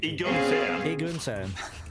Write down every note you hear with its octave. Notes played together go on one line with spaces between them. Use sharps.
B2 C4 C#4 G#4 F5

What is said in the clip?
I grundserien. I grundserien.